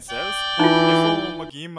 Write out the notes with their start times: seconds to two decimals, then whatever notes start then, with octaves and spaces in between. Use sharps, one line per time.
0.10 D5 G5
0.59 E3 D#4 F4